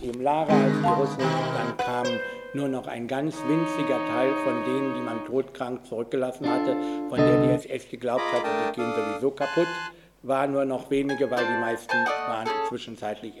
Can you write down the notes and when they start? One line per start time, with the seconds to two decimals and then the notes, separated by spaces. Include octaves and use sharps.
0.49 B2 D3 G#3 C4 G#4
0.84 F5 A5 C6
1.19 B2 D#3
1.79 B4 F#5
2.04 C5
3.35 D#4 C#5
6.44 D4 F4 A4
7.16 C2 D3 B3 D4 A4 D#5
8.17 F4 G#4 D#5 A#5 B5 D6
8.44 A3 D4 A#4 G5 A5 D#6
8.78 D4 A4 F5 D#6
9.41 G#5 A5 C6 F#6
11.09 G#5
11.37 F4 C5 D5 A5
11.89 C5 G#5 A5
12.06 A3 D5 D#5 F#5
12.46 C#4 D#4 G#4 A4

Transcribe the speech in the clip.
dem Lager, als die Russen dann kamen, nur noch ein ganz winziger Teil von denen, die man todkrank zurückgelassen hatte, von der die SS geglaubt hatte, die gehen sowieso kaputt, waren nur noch wenige, weil die meisten waren zwischenzeitlich